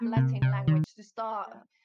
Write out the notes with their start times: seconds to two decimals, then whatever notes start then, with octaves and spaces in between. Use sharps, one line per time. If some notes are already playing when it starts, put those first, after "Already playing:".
Already playing: A#3
0.17 C3
0.42 C3
0.68 D#3